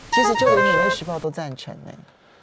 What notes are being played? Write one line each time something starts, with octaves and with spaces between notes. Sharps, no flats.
A#5
G#4
A#5
C#5
C5